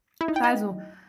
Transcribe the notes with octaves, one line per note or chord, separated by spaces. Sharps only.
E4
D#4
G5
D#5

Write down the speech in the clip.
Also,